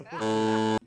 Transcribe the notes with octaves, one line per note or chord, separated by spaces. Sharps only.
A2